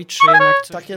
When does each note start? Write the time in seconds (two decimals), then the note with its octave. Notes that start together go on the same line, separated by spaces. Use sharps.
0.21 C#6
0.27 E5
0.34 G#5
0.40 C#5